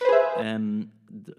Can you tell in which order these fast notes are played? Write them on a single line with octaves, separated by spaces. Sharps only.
B4 C5 G#4 E5